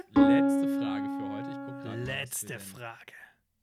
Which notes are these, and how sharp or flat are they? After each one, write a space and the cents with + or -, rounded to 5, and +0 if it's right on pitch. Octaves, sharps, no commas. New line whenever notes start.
C#4 +0